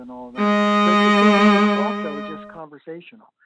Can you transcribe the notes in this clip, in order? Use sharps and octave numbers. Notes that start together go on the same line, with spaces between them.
G#3 D#5